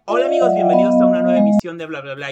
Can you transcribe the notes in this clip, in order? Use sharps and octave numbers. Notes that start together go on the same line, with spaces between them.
F4 D5 E5
D#5 F5
F#3 E5 F#5
F5 G5
B3 D#5 F5
B3
G#3